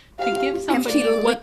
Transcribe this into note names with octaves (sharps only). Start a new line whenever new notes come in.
G4 F5
F4
G4
G4
F4
F4
F4 D5